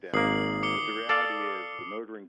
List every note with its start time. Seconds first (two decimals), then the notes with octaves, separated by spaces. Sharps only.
0.14 G#1 A#3 D#6 C7 F#7
0.63 D6 C#7 G7
1.09 A4 D5 F5